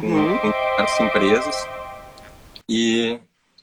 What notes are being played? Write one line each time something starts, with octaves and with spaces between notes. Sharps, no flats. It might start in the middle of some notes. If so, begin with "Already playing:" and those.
C5 D#5 E5 G5 C6 D6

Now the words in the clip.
com, com diversas empresas. E